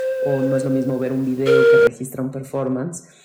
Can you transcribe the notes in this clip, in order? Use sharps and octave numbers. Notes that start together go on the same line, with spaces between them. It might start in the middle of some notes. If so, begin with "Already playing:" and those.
Already playing: C5
A#4